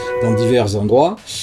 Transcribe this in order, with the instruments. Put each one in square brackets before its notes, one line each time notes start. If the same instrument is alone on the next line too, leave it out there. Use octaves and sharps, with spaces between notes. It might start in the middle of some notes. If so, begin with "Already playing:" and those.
Already playing: [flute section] F#4 B4